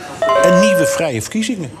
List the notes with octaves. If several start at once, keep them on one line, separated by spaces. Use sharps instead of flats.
E5
C6
C#5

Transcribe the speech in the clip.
En nieuwe vrije verkiezingen.